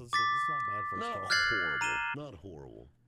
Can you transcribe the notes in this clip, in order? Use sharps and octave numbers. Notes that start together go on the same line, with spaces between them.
D6 A6 B6
F6 F#6 G#6 A6 C7 F#7
A#5 D#7 E7 G7